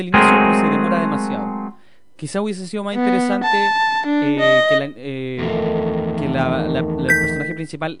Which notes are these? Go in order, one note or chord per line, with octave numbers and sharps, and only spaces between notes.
F#3 G#3 A3 C4 G#4 A#4
B3
A5
D4
D#5
E2 D#3 F3 A3
G6 B6